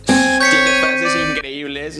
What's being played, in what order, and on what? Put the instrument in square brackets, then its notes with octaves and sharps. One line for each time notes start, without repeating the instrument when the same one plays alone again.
[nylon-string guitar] C4 [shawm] G#5
[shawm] C#5 [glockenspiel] G6 B6 C#7
[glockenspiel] D#7
[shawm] D5